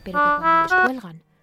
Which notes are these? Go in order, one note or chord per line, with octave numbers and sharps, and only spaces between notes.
D4
E4
F#4